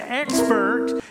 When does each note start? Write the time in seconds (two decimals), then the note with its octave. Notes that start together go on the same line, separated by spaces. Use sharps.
0.22 C#4
0.27 C4
0.33 E4
0.38 A#4